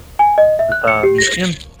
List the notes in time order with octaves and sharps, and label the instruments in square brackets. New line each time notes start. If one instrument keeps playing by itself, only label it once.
[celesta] G#5
D#5
E5
F#6
C#7
G4
A#6